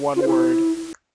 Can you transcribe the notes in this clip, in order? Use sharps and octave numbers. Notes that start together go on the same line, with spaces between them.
F4
C5
E4